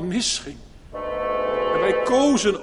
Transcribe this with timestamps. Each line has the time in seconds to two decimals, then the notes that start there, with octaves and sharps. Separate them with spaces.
0.93 G#2 B2 D3 A3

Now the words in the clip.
misging. En wij kozen